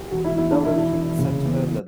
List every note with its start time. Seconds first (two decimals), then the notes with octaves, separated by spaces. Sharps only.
0.11 E1 F#4
0.24 E4
0.38 E2 E4
0.51 D4
0.65 E1 E4
0.91 E1
1.19 C#3
1.46 E2